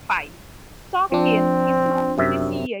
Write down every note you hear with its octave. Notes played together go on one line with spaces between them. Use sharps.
F3 C4 D4
F#2 C3 E5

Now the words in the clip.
pai. Só que isso não acontecia.